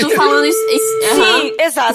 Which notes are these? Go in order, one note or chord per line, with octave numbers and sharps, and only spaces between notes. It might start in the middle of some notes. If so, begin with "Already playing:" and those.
A4
G4
A4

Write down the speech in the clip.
tu falando isso. isso Sim, exatamente.